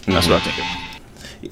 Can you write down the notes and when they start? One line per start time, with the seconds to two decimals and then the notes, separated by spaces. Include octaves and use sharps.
0.11 A3
0.18 G#3
0.26 F2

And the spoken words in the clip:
That's what I think. It was.